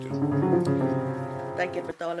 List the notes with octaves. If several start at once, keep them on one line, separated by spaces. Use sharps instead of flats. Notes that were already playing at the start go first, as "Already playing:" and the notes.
Already playing: C3
C#3
D3
C#3
F#3
F3
C#3
C3